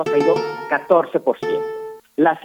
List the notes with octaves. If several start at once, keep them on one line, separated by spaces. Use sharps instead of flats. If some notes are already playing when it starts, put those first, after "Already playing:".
A4
A4
A#4
A4